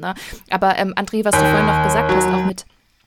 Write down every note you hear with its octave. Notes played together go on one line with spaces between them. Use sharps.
D#2
F#3